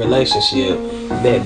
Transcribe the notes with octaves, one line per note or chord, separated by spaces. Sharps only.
D#2
G#5
C4
A#3
A#3
B1
B2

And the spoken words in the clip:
relationship, that